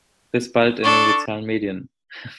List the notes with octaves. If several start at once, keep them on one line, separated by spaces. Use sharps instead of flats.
D4 A4 C#6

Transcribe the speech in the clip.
Bis bald in den sozialen Medien.